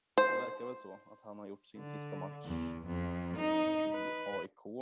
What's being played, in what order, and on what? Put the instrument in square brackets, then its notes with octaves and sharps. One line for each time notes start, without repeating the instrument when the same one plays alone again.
[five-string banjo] C5
[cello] D3
E2
F2
D#4
B4